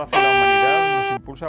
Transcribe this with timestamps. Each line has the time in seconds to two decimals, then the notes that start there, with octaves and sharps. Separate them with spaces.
0.14 G4